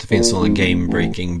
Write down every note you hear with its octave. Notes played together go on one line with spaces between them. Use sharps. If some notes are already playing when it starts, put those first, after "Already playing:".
A#2
G#2
F1
A1